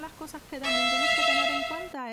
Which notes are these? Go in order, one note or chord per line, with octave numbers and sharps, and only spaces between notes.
E5 F5